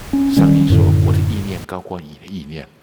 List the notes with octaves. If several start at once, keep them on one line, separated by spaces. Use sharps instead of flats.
C#4
D#3 G3 C#4
F#2 A2 D3